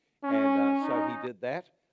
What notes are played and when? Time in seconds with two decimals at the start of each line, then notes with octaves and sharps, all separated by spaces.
0.23 C#4
0.82 D#4